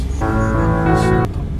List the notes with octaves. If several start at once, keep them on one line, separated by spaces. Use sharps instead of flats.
A2 C#4
E3
A2 F#4
F#4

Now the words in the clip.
よし乗っ